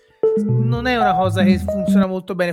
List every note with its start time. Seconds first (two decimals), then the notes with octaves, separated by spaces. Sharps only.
0.23 A4
0.37 G#3
0.49 B2
0.75 C#2
1.01 F#5
1.24 G#2
1.40 G3
1.53 E2
1.68 D#5
1.88 G3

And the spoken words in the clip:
non è una cosa che funziona molto bene.